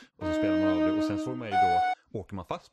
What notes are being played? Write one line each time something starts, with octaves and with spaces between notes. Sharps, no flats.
D#4
F#5